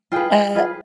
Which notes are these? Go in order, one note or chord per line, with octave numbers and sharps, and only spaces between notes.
F4 G#4 B4 G5
F4 G#4 B4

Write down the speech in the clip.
äh,